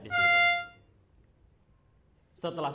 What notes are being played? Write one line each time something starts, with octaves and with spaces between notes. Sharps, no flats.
F5